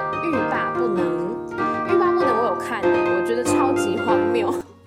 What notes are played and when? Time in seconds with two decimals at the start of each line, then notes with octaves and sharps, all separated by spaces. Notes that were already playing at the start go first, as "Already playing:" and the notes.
Already playing: D#3 A#3 D#4 G4 C5
0.13 D#5
0.33 D#3 A#3 D#4 C5
0.54 G4
0.75 F4
0.96 D#3 A#3 D#4
1.51 A#4
1.58 D#3 A#3 D#4 G4
1.74 G4
1.85 F4 G4
2.05 G4
2.20 C3 F3 D#4 G4
2.82 C3 F3 D#4 C5
2.94 D#5
3.05 C5
3.45 G2 F3 C4 D#5
3.76 F5
3.97 F5
4.08 G2 F3 C4 G5